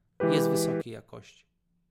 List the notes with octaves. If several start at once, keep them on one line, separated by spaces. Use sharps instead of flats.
E3 G#3 G4 B4